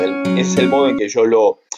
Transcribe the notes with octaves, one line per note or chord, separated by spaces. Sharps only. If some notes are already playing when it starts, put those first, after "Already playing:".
Already playing: C#4 F#5
F#3
C#4